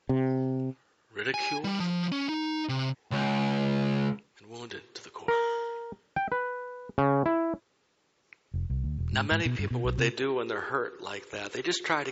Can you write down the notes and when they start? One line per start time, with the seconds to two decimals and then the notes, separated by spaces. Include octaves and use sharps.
0.09 C3
1.34 G#5
1.64 G3
1.80 F3
2.12 C#4
2.29 D#4
2.69 C3
3.12 C#2
5.28 A#4
6.16 G5
6.32 B4
6.98 C#3
7.26 E4
8.54 F1
8.70 C2
8.84 D2
8.98 E1
9.13 G#2
9.31 G#2
9.46 B2
9.59 G2
9.71 B2
9.84 B1
9.98 C3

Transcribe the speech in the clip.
ridiculed, and wounded to the core. Now, many people, what they do when they're hurt like that, they just try to